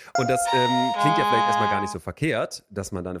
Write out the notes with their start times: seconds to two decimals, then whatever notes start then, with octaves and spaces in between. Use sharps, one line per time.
0.15 F5
0.45 A#5
0.96 G#3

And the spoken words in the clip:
Und das ähm, klingt ja vielleicht erstmal gar nicht so verkehrt, dass man da eine